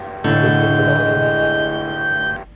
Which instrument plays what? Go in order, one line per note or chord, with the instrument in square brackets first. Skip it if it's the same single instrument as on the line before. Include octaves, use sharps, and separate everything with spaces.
[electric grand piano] A2 [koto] D3 [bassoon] G#3 [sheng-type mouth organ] G6